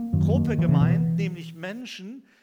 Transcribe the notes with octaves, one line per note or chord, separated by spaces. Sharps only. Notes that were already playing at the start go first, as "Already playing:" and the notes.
Already playing: A#3
F#2 D#3
A#3
E3
C#3
B2 E3